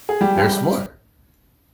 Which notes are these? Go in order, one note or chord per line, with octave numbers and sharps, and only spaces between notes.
G#4
G3 G4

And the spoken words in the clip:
They're Pops. smart.